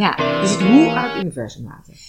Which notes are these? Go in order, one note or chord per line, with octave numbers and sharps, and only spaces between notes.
C3 E3 C4 D4 A#4 E5 C6 D6
A#3 C#4 G4 F#6